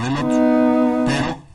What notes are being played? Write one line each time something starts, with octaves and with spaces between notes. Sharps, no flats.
B3 D#4